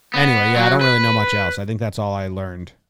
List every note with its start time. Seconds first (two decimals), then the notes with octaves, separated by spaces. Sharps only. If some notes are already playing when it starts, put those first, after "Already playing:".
0.14 B3
0.56 F#3
0.81 B4